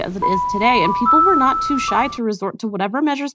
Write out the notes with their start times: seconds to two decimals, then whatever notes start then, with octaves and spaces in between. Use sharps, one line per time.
0.22 B5
0.64 B5
0.84 D6
1.06 E6
1.88 D6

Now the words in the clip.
as it is today, and people were not too shy to resort to whatever measures